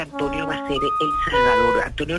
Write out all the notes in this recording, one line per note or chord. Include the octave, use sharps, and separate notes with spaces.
C#4
D#6
B4